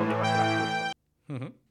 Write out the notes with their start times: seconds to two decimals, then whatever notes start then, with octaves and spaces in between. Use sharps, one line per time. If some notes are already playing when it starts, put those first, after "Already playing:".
Already playing: A2 E3
0.23 G5